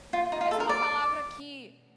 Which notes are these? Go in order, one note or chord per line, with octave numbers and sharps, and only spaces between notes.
F4
D#4
F4
A4
A#4
D5